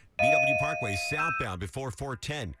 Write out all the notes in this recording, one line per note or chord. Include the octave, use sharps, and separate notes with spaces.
D#5 F5 D#7
E6 G6 E7